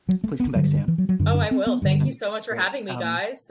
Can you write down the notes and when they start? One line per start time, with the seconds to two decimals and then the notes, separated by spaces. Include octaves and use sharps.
0.09 F#3
0.24 A3
0.40 B3
0.55 G2 D3 F#3
0.88 E3
0.98 F#3
1.09 F#3
1.19 F#2 D3 D4
1.34 D4
1.51 C4
1.66 B3
1.82 G2 D3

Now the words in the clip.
please come back soon. Oh, I will. Thank you so much for having me, Um, guys.